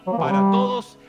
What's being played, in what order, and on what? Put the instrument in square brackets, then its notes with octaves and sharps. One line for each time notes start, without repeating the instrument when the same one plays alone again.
[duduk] F#3
A#3
E3
C3
G3